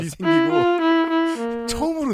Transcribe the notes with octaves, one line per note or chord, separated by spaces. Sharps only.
E4
F4
E4
E4
A#3